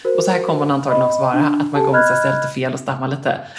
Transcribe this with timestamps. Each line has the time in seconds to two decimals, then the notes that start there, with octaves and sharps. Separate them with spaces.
0.05 F#4 A#4 C5
0.89 D#5 B5
1.33 D4
1.75 G4 A4 G#5 A5
1.93 D#5 B5 F6 F#6 G#6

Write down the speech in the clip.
Och så här kommer man antagligen också vara. Att man kommer att säga lite fel och stamma lite.